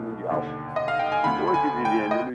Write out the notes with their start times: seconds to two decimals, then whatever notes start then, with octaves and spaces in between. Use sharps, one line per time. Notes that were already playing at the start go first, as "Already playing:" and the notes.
Already playing: B1 B2
0.30 D#2 D3
0.76 D#5
0.88 F5
0.99 G5
1.12 G#5
1.24 D2 D3 B5
1.47 B5
1.54 G#5
1.85 G5
2.11 D#5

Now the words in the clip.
mundial. Hoje, Viviane, eu lhe